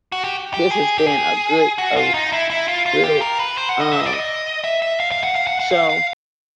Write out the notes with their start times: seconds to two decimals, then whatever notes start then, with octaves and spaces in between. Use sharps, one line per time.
0.12 F#4
0.24 G4
0.54 G4
0.71 G#4
0.98 G4
1.07 G#4
1.78 F#4
1.96 F4
2.14 D#4
2.32 E4
2.50 E4
2.68 F4
2.86 F4
3.04 G4
3.21 A#4
3.39 B4
3.57 C5
3.69 F#5
3.81 D#5
3.93 E5
4.00 D#5
4.07 D5
4.14 D#5
4.64 E5
4.82 E5
5.00 F5
5.12 F5
5.23 F#5
5.35 F5
5.47 F#5
5.60 F#5
5.71 F5
5.89 F5